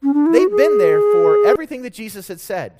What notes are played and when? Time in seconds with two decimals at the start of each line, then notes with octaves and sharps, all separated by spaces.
0.03 C#4
0.14 D4
0.26 E4
0.39 F#4
0.50 G#4